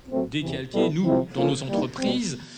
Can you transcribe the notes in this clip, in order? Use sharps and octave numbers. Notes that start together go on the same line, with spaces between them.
F#3 A3 C4
E2 C3 E3
B2 G3 B3 E4 A4
C3 F3 G#3 C4 E4
F3 A#3 C#4 F4 A4
E3 G3 A#3 D#4
B2 G3 C4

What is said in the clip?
décalquer, nous, dans nos entreprises,